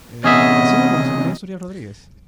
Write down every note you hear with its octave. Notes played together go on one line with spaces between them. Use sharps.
E2 C3 B3 C#4 G#4 D#5 E5